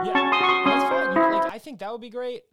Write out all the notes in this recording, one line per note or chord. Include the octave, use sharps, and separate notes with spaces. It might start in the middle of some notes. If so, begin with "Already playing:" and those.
Already playing: F#4
C#4 A5 C#6
C6 D#6
F#4 C#6
C6 D#6
C#4 C6 D#6
C5
E4